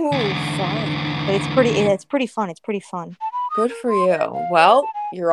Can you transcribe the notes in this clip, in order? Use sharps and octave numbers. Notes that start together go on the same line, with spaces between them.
E2 D3
A5
B5
D#6
A#4
C6
D#5
F5
C#5
A5
G#5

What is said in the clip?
it. Ooh, fun. But it's pretty. It's pretty fun. It's pretty fun. Good for you. Well, you're